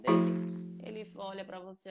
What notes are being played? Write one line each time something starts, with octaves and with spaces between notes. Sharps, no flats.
F3 A3 E4 F#4 G#4